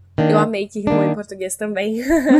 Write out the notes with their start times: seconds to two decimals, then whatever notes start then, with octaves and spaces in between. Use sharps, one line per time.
0.18 D#3 A#3 D4
0.87 D#3 A#3 D4